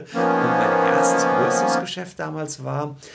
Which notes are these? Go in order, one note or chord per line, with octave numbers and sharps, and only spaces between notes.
D#3 F3 A#3 B3 C#4